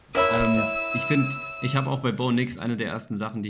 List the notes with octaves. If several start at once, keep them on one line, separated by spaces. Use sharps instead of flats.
E4 A#4 C#5 E5 B5 E6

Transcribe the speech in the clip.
Ja, ähm, ich finde, ich habe auch bei Bo Nix eine der ersten Sachen, die